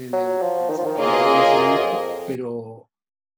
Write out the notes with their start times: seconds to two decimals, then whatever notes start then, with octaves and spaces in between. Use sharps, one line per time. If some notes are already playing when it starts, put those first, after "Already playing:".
0.13 F#3
0.42 F3
0.70 D#3
0.78 F3
0.86 D#3
0.98 C#3 A#3 F4 G#4 D#5 G#5
1.13 B2
1.26 C#3
1.37 B2
1.41 C#3
1.55 F#2
1.77 F#2
1.83 F2